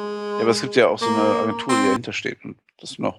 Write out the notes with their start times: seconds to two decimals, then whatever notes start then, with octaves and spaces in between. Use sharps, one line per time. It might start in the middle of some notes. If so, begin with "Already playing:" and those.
Already playing: G#3
1.02 A#3
1.69 C4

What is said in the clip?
Ja, aber es gibt ja auch so eine Agentur, die dahinter steht und das noch